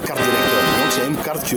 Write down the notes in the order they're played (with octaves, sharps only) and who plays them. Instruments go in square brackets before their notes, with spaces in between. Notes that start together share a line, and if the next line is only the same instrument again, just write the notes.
[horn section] G#3 B3 C4 G4 A4 D#5